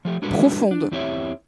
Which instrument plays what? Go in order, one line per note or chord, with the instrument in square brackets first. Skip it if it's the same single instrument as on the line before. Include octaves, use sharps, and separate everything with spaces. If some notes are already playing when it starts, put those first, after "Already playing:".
[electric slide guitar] F3 A3 G4
G3 G#3 D4 F#4 A4 B4
D4
E2 C4 E4 G4 C#5 E5